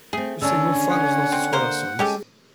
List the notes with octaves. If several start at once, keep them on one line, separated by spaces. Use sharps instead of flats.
A3 C4 G#4
D3 C#4 D4 A4
F#5
C4
A#3 A#4 C5
G#3 C#4 G4 A4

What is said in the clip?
o Senhor fale aos nossos corações,